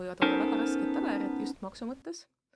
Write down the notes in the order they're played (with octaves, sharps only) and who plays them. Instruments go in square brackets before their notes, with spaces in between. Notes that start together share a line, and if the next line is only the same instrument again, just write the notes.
[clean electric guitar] B3 C#4 D#4 A4 A#4 C5